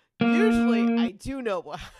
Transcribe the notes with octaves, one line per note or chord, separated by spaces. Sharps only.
A#3